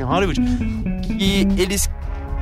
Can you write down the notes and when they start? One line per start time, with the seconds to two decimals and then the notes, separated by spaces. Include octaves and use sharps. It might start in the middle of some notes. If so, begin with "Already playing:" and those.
0.12 C#4
0.37 B3
0.61 A3
0.86 F#3
1.10 A3
1.27 F#3
1.35 G3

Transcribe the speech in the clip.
em Hollywood, que eles